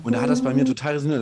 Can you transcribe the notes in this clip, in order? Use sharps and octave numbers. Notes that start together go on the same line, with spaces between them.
B3
C4